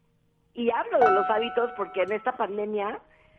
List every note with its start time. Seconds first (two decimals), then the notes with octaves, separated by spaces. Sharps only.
1.01 F#5 E6